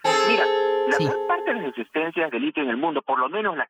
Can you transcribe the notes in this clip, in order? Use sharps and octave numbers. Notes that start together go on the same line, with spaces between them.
C4 G#4 A4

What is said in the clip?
Mira, la mayor parte de las existencias de litio en el mundo, por lo menos las